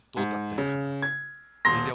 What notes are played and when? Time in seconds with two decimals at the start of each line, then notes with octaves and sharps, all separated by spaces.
0.17 G#2
0.58 C#3
1.02 G#6
1.65 D#1 C6 A#6